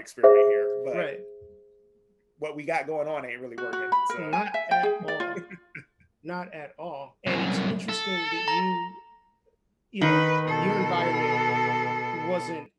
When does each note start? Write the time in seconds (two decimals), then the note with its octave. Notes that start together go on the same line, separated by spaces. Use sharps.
0.23 G#4 C5 E5
3.58 F#4
3.73 F#4
3.92 B5
4.10 A#4
4.33 G#5
4.54 E5
4.71 G5
4.83 G#4
5.08 D5
5.20 F4
7.27 C2 F#2
7.89 A4
8.48 A#5
10.01 D#3 B4
10.48 B2 A4